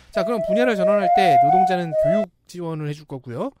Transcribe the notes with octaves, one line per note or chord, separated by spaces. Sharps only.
E5
D#5
D#5
F5
F#5
F5
F#5
D#5
E5